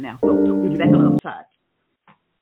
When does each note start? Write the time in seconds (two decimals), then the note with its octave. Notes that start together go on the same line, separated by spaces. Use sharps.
0.23 G3 D4 G4 A#4
0.84 D3 F3 A3 C4